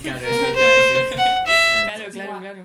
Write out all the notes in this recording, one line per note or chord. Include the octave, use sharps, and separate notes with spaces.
A#4
C5
F#5
E5